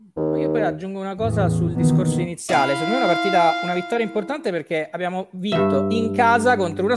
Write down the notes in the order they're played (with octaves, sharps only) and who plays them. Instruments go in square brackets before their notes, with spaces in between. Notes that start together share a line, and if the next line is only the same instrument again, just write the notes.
[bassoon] D#2
[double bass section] E2 A2 C#3
D#2 B2 D#3 E3 A#3 B3
[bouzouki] E4 F4 [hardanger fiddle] F5
[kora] G2 E5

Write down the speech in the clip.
Ma io poi aggiungo una cosa sul discorso iniziale. Secondo me è una partita, una vittoria importante perché abbiamo vinto in casa contro una